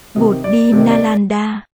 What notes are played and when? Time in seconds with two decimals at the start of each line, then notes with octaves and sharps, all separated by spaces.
0.16 C3 D#3 D#5
0.44 D5
0.72 C3 D#3 D5
0.91 D5